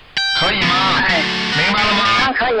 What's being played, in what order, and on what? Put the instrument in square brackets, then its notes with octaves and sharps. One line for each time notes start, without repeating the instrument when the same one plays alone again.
[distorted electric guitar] G5
C#3 B3
F#3 A3
A#4 F#5
A3 A#3
A2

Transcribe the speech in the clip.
可以吗？哎。明白了吗？那可以。